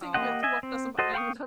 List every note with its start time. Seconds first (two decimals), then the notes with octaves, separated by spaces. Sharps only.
0.14 A#3 G4 D#5 F#5
0.43 D#5 E5 G#5
0.63 C4
0.98 F#4 A4 C5 D#5
1.13 F5 G5 B5 C#6 D#6